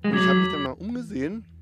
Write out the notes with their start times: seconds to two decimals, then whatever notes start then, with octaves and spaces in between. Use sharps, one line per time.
0.04 G#3
0.13 F#3 D6 G#6 B6 F#7